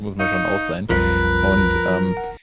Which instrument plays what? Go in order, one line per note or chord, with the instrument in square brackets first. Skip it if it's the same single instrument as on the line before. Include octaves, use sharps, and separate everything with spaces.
[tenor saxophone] D#4 [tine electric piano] F5 C#6 C#7
[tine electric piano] B1 F2 G3 [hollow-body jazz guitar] F3 [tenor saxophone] A#4 [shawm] B4
[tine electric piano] F#5